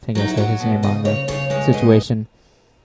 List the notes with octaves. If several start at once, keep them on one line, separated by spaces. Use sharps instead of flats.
F#3 D#4
E4
F#3 F#4
B2
C#3 D#5
C#3 C#5
C#3 C#5
G#3 C#5
B2 D#5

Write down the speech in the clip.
think I said his name wrong there. Situation,